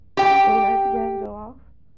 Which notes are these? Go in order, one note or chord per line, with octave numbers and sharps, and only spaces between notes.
G4 G5